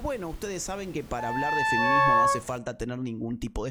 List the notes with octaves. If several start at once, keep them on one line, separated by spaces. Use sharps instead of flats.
A5
C#5 C#6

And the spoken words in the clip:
bueno, ustedes saben que para hablar de feminismo no hace falta tener ningún tipo de